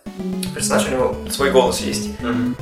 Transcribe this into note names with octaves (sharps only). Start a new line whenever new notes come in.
F#3
G#3
A3
F#3
G#3
B3